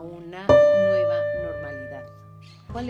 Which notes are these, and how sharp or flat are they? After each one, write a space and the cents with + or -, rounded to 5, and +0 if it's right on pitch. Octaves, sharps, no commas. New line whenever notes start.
D5 +5